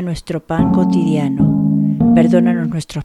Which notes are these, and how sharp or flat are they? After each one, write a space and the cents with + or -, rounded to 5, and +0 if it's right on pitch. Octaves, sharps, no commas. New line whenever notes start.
F#3 +5 A3 +0 C#4 -40
D#3 +0 G#3 +0 C#4 +0
F3 +0 A#3 +0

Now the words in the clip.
nuestro pan cotidiano, perdónanos nuestros